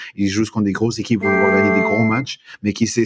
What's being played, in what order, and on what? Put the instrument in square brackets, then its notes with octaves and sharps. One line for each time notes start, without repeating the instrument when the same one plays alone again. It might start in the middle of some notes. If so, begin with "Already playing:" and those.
[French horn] A3 [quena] G4 [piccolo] C7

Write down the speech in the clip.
Ils jouent contre des grosses équipes, vont devoir gagner des gros matchs, mais qui sait,